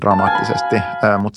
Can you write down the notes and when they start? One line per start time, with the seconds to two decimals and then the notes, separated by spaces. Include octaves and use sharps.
0.11 A5
0.19 F5
0.27 G#5
0.35 B5